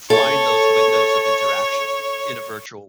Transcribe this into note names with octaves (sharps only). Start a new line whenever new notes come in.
A4 C#5